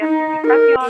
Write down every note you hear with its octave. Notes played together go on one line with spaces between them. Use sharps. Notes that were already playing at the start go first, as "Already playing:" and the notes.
Already playing: D#4
A#4